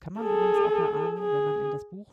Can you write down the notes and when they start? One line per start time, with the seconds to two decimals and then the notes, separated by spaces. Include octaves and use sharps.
0.20 G#4 A4
1.19 G#4